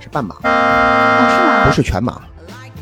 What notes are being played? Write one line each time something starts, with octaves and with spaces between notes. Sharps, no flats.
A#3 C4 D#5 F5